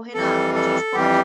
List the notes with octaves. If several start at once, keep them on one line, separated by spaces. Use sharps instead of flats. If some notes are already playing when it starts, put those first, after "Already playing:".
F2 E3 G3 A4
A4
F2 E3 G3 G4